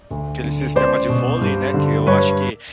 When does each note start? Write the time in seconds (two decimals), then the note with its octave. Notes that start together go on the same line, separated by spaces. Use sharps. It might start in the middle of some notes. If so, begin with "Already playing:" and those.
0.11 D2
0.44 D3
0.76 C#2 C5 D5
1.09 B2
1.41 G2
1.74 D3
2.06 G2 B4 C#5